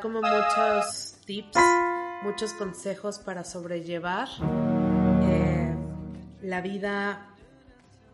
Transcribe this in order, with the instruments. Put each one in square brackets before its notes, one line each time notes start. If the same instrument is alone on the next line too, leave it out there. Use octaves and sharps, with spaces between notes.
[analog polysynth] D#5 F5 G#5 D#6 E6
[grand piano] F4 B5 B6
[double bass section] D#2 A#2 D#3 F#3 A#3